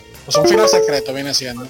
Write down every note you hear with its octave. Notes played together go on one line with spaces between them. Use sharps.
D5
F4
A4
C#5
A4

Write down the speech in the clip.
Pues un final secreto viene siendo.